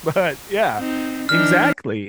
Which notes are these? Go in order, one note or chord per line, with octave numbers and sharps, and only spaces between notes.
C4 D#4
E3 D4 D#4 F6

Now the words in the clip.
But yeah, exactly.